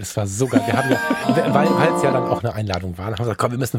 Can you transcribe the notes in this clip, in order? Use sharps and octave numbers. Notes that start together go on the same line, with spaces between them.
A#3
A#3 D#4 D#5 D6
B2 G#3 A#3 E5
G2 F3 A#3 D4
F#2 B5 C6